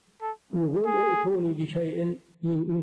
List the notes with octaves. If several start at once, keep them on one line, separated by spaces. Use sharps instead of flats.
A4
G#4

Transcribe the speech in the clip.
يقول ائتوني بشيء من